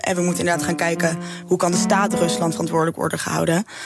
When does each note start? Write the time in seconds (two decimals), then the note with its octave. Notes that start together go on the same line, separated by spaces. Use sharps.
0.15 F3
0.53 D3
0.93 F3
1.71 F#3 A3
2.11 G#3 B3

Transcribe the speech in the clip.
En we moeten inderdaad gaan kijken hoe kan de staat Rusland verantwoordelijk worden gehouden.